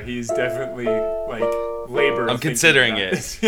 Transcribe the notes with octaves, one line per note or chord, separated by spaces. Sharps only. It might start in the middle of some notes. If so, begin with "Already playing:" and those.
F4 A4 E5
F4 A4 E5
F4 A#4 D5
F4 A#4 D5